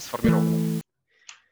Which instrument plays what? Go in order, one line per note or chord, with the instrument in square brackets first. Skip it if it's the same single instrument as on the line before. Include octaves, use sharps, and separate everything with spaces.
[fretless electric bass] E3 A3